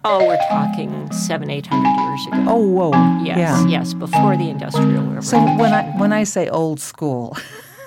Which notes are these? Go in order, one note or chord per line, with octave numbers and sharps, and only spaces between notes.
D5
D#5
F5
G5
F3 G#3 B3 G#5
F3 G#3 B3
G3 C4 D#4 B5
G#5
B5
G3 C4 D#4
F3 C4 D#4 G#5
F3 C4 D#4
D3 G#3 C4 G#5
D3 G#3 C4
D#3 B3 D4 G#5
G5
F5
G5
D#3 B3 D4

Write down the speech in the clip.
oh, we're talking seven, eight hundred years ago. Oh, whoa! yes, yeah. yes, before the Industrial Revolution. So when I when I say old school,